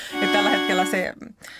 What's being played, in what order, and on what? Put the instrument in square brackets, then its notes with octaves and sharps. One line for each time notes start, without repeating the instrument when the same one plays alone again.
[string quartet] D4 F#4 F#5 G#6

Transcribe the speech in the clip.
Ja tällä hetkellä se